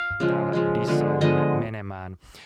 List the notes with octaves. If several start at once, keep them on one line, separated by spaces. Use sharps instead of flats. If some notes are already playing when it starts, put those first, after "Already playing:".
Already playing: F5
C#3 F3 G#3
C#3 F3 G#3
D3 F3 G#3 B3
D3 F3 G#3 B3 D#5